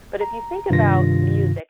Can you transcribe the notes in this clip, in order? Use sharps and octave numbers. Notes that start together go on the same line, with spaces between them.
A#5
G2 C3 D#3 F4 A#6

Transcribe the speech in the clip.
But if you think about music